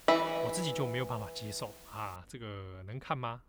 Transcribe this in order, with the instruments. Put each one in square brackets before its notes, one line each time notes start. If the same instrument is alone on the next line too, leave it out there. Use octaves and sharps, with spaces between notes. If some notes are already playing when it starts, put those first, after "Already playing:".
[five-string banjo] E3 E5 B5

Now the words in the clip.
我自己就没有办法接受啊，这个能看吗？